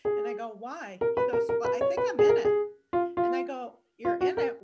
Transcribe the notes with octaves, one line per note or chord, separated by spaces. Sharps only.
G#4
A#4
B4
A#4
A#4
B4
C#5
B4
G#4
A#4
G#4
F4
F4
F4
F#4
A#4